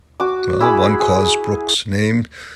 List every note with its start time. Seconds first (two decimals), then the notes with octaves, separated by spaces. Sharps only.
0.20 F#4 D6
0.61 E4 G#4 B5
1.00 G#4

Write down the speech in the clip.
Well, one cause Brooks named